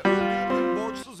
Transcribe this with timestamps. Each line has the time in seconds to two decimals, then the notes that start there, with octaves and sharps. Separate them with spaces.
0.05 G3 F4
0.13 F#4
0.20 F4
0.50 C4